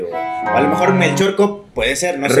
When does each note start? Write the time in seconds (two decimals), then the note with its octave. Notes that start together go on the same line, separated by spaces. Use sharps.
0.12 E4 F#5
0.46 G2 F3 D#4 G#4 C5 C6
0.84 C#3 F#3 A#4 E5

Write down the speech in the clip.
o, a lo mejor Melchor Cop, puede ser, no sé.